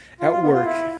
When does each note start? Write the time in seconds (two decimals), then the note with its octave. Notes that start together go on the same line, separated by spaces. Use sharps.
0.20 F4
0.31 F4
0.43 B3
0.54 F4
0.65 E4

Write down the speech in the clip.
at work